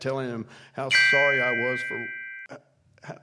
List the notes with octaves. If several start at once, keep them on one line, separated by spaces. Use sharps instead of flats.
G6 B6 C7 D7 F#7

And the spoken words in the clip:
telling him how sorry I was for.